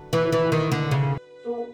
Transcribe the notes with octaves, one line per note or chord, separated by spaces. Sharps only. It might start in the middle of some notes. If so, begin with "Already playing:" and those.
E3
E3
D#3
D3
C#3